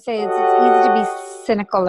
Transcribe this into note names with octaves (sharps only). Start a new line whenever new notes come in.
F#4 G4 A4 C#5 D#5 F#5